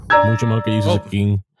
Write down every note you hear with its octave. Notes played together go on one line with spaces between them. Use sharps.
D5 A#5 E6 G#6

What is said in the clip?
mucho mejor que Jesus Oh. King.